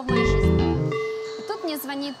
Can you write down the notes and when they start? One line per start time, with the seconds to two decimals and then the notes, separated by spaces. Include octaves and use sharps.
0.09 G#2 F3 A#3 G4
0.16 A4
0.24 F#1
0.41 E2 B2 G3
0.58 E2
0.74 C3 D#3
0.92 A4